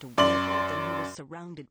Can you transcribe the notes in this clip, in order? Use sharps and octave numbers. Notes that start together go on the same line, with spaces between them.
F#2 D5 C6 F#7